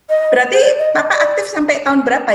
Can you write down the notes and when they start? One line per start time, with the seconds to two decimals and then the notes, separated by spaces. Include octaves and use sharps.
0.10 D#5
0.53 C5
0.62 D5
0.79 D#5
0.96 D#5
1.13 D5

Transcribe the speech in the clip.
Berarti papa aktif sampai tahun berapa